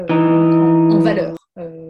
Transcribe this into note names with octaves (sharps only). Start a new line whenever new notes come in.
E3 D#4